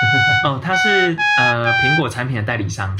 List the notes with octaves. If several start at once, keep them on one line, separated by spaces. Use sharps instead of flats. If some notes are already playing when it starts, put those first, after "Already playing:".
Already playing: F#5
F#5
G#5
G5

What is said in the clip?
哦，他是呃苹果产品的代理商。